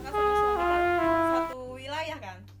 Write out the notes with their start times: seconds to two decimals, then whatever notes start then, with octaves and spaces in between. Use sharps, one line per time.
0.13 G#4
0.56 F4
0.99 E4